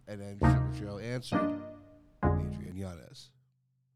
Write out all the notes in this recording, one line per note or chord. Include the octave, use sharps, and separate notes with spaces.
D2 C3 F3 A#3 D#4
G2 F3 A#3 D4 D#5
G1 F2 D3 G#3